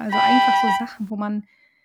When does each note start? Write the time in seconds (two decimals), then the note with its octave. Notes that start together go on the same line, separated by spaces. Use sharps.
0.12 G5 B5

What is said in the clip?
Also einfach so Sachen, wo man